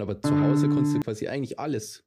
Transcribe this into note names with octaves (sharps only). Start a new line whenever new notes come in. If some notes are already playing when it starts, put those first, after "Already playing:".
D3